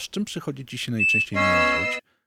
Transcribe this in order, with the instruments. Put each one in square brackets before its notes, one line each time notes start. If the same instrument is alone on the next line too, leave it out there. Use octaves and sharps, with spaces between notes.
[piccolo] E7
[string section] B3 D#5 E6 [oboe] C#4 [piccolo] C7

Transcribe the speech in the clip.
z czym przychodzi ci się najczęściej mierzyć,